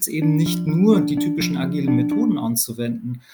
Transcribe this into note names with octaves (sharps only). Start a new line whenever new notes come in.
D4
F3
F3
D4
D4
F3
F3
D4
D4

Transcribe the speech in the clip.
es eben nicht nur, die typischen agilen Methoden anzuwenden,